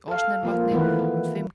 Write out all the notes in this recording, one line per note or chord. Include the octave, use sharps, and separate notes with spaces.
A4 F5
F3 A#3 F4
D#3 E3 A3 B3 B4
B3